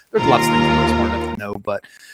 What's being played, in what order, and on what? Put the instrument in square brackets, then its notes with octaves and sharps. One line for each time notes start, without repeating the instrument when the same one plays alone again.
[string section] D#2 F4 A#4 A#5